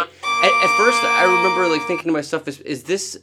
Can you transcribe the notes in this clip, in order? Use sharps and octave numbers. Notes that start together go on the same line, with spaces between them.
A#3 D6